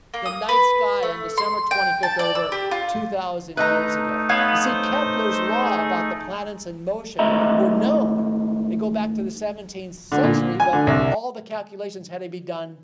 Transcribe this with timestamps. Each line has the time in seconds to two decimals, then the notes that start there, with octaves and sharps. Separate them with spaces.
0.14 A#3
0.26 D#6
0.49 B4
1.03 A3
1.37 C6
1.71 G5
2.03 A5
2.19 D5
2.35 E6
2.52 G4
2.71 F4
3.57 A3 D#4 B4 D#5 A#5
4.29 B3 B4 C#5 F5
4.66 C5
5.62 G#4
7.19 G#2 D#3 A3 D#5 E5 A#5
10.12 D3
10.23 A#2
10.60 G#5
10.73 D3
10.87 C2